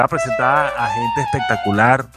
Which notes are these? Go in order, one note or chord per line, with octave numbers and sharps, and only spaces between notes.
E5
E5
D5
C#5
D5
G#5
A5
A#5
A5
G#5
F#5
F5
F#5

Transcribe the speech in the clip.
a presentar a gente espectacular